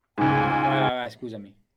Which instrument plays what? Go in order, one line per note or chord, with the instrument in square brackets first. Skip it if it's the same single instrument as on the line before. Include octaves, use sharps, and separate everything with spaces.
[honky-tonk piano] C#2 G#2 [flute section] G#5